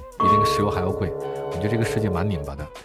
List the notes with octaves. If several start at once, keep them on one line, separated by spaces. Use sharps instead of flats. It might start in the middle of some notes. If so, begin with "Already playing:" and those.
C#2 D3 C#6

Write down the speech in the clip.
比那个石油还要贵。我觉得这个世界蛮拧巴的，